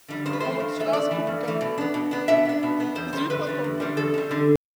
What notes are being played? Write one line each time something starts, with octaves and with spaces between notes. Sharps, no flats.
D3 G3
G2 C5
B4
E3 A3 C5
G2
E3 A3 E5
G2 D5
E3 A3
G2
E3 A3
B2
B3 D4
B2
B3 D4
B2 E5
B3 D4
B2
B3 D4
E2 C5
D3 G3 C5
E2 B4
D3 G3
E2
D3 G3
E2 A4
D3 G3
D3